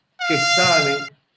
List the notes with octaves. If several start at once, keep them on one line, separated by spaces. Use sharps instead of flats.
F5